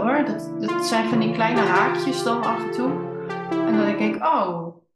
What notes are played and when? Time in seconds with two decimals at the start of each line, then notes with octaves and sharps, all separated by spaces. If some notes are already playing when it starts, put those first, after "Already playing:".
Already playing: C#3 E3 A#3 D4 E4
0.68 F4
1.11 C#3 E3
1.56 G4
1.65 F4
1.75 G4
2.43 A4
2.86 C#3 F3
3.29 G4
3.51 E4
3.73 D4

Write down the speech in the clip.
hoor. Dat, dat zijn van die kleine haakjes dan af en toe. En dat ik denk, oh,